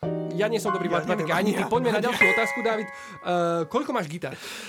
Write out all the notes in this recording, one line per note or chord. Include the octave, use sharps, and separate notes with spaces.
E3 D#4 F#4 G4 D5
F5 C6 C#6 F#6
G4
E3 C5
C#5 G#5 B5 C7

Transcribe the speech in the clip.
Ja nie som dobrý Ja matematik, ani ty. Poďme na ďalšiu otázku, David. Uh, koľko máš gitar?